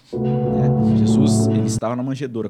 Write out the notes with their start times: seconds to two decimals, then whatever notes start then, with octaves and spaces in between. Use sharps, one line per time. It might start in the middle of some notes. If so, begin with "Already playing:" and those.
0.13 C#2 B2 A3 F#4 B4
0.43 C#2 B2 A3 F#4 B4
0.75 A2 F#3 A3
1.06 A2 F#3 A3
1.38 B2 A3 C#4 E4 A4